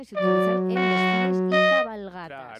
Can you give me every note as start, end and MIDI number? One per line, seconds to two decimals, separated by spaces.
0.16 1.75 54
0.16 0.58 74
0.75 1.26 66
1.52 1.81 75